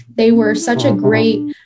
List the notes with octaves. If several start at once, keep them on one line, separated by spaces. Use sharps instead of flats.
A#3
C4
D4
E4
C3
A#2 D4
C3
A#2